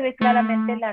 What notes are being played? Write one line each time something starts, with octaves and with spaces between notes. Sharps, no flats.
A3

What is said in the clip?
ve claramente la